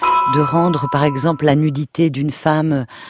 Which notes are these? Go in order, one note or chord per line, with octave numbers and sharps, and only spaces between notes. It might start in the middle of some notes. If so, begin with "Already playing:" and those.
B5 C6 E6 D#7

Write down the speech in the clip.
de rendre, par exemple, la nudité d'une femme.